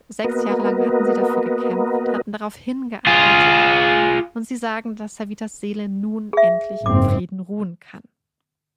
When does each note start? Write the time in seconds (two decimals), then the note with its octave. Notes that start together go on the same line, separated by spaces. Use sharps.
0.24 A#3 B3 F#4 A#4 B4 D#5
3.07 F4 G#4
6.33 G#4 E5
6.86 F#1 G#2 C4 D6